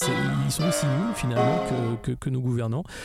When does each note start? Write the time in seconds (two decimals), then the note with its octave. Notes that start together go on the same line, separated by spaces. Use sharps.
0.01 F3 B4
0.29 F#2
0.59 G2 A#2 D5
1.36 C3 F3 G#3 D#5 F#5